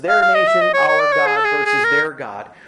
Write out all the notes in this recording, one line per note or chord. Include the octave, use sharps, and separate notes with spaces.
F5
F5
D#5
E5
D#5
C#5
C#5
D5
C#5
G#4
A4
G#4
G#4
A#4